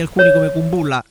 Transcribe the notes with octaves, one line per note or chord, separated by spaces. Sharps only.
C#5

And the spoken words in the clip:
alcuni come Kumbulla.